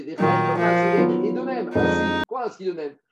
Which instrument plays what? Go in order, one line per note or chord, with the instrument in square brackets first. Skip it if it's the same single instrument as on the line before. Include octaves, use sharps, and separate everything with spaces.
[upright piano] A#2 F#3 A#3 F4 [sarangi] D#3
[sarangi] F3
[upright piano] D#3 F#3 B3 F4
[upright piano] F2 D3 G#3 D4 [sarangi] D#4